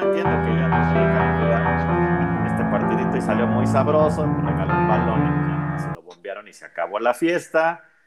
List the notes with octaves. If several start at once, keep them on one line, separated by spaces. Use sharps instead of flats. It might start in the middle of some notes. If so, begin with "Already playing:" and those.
G3 D5
E2
E3
E2
G3 E5
E2
E3 D5
E2
F3 F4
A1
A2
A1
F3 G4
A1
A2
A1
F3
E2
D3
E2
F3
E2
D3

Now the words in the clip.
Entiendo que ya le dejaron jugar este partidito y salió muy sabroso, pues regaló un balón y pues ya nada más se lo bombearon y se acabó la fiesta.